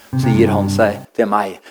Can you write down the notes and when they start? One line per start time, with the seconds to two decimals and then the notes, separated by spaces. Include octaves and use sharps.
0.13 C3
0.23 C3
0.34 G2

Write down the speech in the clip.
så gir Han seg til meg.